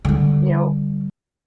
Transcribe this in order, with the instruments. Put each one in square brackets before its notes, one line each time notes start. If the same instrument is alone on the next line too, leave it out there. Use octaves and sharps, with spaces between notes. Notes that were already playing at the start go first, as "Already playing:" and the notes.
[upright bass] D3 G3